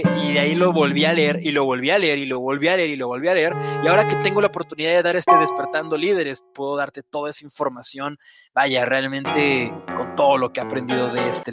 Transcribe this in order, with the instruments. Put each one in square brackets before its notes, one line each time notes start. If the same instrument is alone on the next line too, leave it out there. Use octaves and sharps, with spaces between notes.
[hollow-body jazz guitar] F3 G3 D4 C5 C#5
[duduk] D3 [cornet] G#4
[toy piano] F#4 F5 G#5 C#6
[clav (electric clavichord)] F#2 D#3 E3 A#4 F5 G#5
F2 F#3
A2
G#3 A#3 G5 G#5
E3 F#3 C4 A4